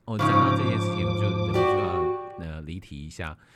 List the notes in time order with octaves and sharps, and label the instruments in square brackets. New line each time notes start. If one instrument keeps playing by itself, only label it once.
[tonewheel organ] G#2 F3 D6 [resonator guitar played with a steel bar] C#3 C#4 D#4
[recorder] F#4 [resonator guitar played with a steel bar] G4 D5